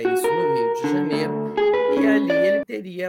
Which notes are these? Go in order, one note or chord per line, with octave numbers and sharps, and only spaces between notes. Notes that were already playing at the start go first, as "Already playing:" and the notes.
F#4
A#4
D3
D2
G#4
B4
C#4
D5